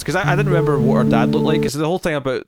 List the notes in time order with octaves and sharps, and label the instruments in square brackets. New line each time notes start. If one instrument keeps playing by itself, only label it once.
[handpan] D3
A4
A3
D4
A4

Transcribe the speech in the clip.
Because I, I didn't remember what her dad looked like because the whole thing about